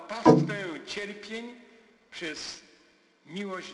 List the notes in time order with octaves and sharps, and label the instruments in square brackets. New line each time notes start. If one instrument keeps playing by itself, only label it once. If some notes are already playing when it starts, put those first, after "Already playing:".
[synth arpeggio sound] D3 D#3 F3 B3 D#4 E4